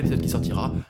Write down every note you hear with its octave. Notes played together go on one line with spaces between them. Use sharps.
F1 B1 E2